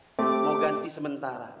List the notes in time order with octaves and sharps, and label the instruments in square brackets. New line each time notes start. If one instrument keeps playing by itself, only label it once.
[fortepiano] A3 [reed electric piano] C4 G4 [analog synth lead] D6